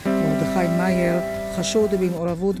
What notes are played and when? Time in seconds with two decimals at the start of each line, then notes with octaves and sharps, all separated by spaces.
0.05 G3 C4 E5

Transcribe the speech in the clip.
מרדכי מאייר חשוד במעורבות